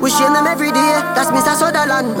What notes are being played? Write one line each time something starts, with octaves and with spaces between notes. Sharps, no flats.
D4
D#4
F4
D#4